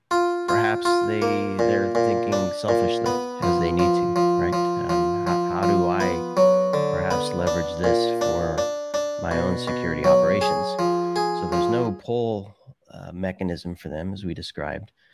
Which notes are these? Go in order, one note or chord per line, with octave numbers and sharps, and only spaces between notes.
F4
F4
F4
A#3
A#2
A#2
D4
A#2
B3
F3
F3
F3
F3
F3
F3
F3
B3
F#3
D3
B3
D4
A#2
D4
D4
D4
B2
B2
F#3
G#4
F3
G#4
F3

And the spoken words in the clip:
perhaps they they're thinking selfishly as they need to, right? Um, how how do I perhaps leverage this for my own security operations. So there's no pull uh, mechanism for them, as we described.